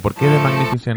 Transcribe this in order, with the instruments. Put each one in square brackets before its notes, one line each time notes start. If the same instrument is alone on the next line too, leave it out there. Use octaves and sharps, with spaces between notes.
[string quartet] A2 F3 A3 A4